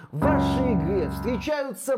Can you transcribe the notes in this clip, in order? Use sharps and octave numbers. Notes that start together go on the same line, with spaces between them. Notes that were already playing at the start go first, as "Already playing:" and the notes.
C#2 F#2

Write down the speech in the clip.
в вашей игре встречаются